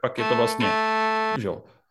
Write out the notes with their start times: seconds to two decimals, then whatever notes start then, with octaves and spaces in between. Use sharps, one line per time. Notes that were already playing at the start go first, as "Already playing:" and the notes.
0.17 A3
0.61 A3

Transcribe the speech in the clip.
pak je to vlastně, že jo,